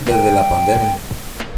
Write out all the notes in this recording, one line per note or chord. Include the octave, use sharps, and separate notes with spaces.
G5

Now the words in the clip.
Desde la pandemia.